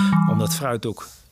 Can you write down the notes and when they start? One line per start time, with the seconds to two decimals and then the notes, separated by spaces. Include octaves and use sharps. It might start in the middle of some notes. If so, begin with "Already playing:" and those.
Already playing: G3
0.13 E3